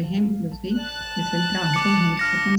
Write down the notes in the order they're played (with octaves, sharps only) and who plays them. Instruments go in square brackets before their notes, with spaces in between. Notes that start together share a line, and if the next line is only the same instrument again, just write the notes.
[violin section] A5 F#6
[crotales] D6 C#7
F6 A#6 C#7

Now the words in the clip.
ejemplo, ¿sí? Es el trabajo conjunto con el